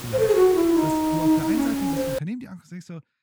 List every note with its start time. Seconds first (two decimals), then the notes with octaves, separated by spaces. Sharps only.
0.13 C5
0.19 A4
0.28 G#4
0.36 F#4
0.55 E4
0.75 D#4
1.55 C#4
1.95 C5